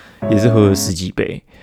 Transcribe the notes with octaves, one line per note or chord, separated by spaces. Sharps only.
G#2 C#5 E5
C#4
G#2